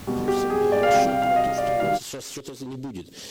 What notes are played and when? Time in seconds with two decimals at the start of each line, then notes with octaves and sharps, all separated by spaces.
0.07 B2 G3
0.28 G4
0.50 G#4
0.72 D5
0.83 F5
0.93 C3 G3 G5
1.08 F5
1.22 F5
1.36 D#5
1.58 D5
1.80 D#3 G3 F5